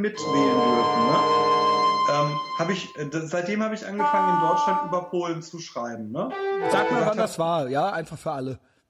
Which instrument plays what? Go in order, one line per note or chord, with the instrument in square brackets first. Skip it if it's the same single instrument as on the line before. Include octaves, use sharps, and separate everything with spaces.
[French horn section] G#2 D3 A#4 [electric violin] C6
[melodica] D4
[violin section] G4
E4 A4 B4 F#5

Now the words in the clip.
mitwählen dürfen, ne? Ähm, habe ich, äh, seitdem habe ich angefangen, in Deutschland über Polen zu schreiben. Ne? Sag mal, wann das war, ja, einfach für alle.